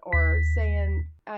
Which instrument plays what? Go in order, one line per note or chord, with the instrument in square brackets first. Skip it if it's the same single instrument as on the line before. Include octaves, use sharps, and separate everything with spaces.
[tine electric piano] D#2 B6